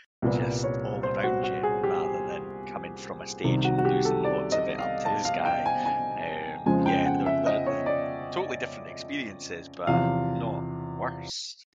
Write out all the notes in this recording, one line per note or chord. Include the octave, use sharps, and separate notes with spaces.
C2 A#2 G3 B3
C#5
C5
F#4
F#4
G#4
G4
C2 C3 D#3
F#4
F#4
G4
A4
D5
D#5
F5
A5
F5
G5
G#5
G#5
F2 C#3 F3 G#3 G#5
G5
F#5
E5
D#5
C#5
D5
E2 C3 F3 F5